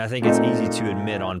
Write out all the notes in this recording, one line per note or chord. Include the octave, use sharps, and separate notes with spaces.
A#2 A3 C4 D#4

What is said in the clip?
i think it's easy to admit on